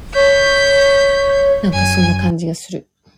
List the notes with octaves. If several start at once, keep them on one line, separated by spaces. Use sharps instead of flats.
C#5 G6 B6
F#2 G#5